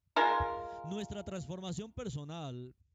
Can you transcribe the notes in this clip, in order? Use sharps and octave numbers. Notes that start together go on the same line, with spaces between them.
G#3 F4 A#4